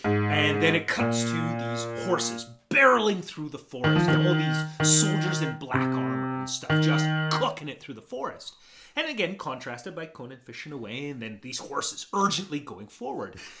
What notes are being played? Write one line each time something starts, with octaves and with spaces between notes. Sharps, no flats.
G#2
A#2
D#3
F3
D#3
D#3
C3
D#3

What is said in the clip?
And then it cuts to these horses barreling through the forest. All these soldiers in black armor and stuff just cooking it through the forest. And again, contrasted by Conan fishing away, and then these horses urgently going forward.